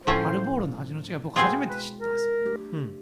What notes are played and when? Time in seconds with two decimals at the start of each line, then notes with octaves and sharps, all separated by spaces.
0.06 A2 F3 A3 C#4 F4 C5
1.36 B2 G#3 C4 F4 G#4 C5
1.69 B4
2.01 A#4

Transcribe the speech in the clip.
アルボールの味の違い僕初めて知ったんですよ。うん。